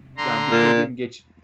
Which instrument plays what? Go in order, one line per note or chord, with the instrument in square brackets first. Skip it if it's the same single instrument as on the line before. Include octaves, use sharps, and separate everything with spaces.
[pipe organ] D3 A#5 C6
[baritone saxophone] A#2